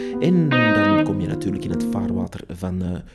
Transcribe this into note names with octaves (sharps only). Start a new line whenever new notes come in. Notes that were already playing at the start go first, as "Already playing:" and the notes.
Already playing: B3 G4
B3
C4 D#4
D#3
F4
A#3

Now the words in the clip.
En dan kom je natuurlijk in het vaarwater van uh,